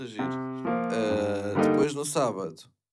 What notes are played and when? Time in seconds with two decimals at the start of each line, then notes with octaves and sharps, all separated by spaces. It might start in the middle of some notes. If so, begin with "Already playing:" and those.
0.19 C3
0.65 F3 A#3
1.09 G2
1.55 D3 G3 A#3 D#4